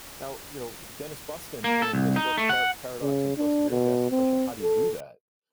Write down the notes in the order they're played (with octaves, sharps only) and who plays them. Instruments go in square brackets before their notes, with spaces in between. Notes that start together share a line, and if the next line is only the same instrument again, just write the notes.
[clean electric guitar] A#3
A4
C2
D#4
A3
F#5
[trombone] C#3
D4
B2
C4
A4